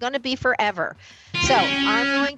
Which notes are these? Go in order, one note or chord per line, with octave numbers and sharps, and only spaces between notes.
F4
G4
C#4